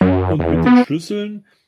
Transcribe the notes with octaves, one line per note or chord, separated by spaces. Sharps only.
F#2
E2
B3